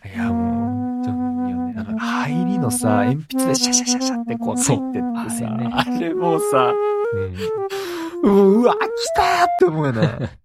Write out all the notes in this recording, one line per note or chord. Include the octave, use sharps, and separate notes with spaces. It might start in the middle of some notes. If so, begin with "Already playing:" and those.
A#3
B3
A3
A3
A#3
B3
B3
B3
C4
B3
B3
C4
A#3
A#3
A#3
B3
C#4
C4
B3
A#3
A#3
A3
A#3
B3
B3
F#4
G4
G#4
A#4
A4
G4
G4
F4
E4
F4
G4
G#4
G#4
A4
A#4
E5
F5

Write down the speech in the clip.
いや、もう本当にいいよね。あの、入りのさ、鉛筆でシャシャシャシャってこうそう入ってってさ、あれねあれもうさ、うん。もう、うわ、来たーって思うよね。